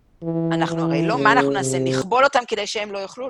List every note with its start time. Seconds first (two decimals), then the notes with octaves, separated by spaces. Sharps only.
0.23 E3
0.68 E3
1.13 C#3
1.59 C3